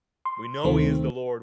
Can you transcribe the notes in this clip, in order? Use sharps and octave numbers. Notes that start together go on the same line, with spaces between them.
C6
D2 C3 D#3 A3 C4